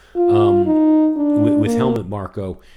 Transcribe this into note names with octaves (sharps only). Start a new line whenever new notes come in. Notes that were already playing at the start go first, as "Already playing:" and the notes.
F4
D#4
D4
A#3